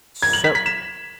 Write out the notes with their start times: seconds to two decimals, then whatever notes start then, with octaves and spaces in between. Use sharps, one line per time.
0.23 G#6
0.33 F#7
0.44 B6
0.55 B6
0.66 E7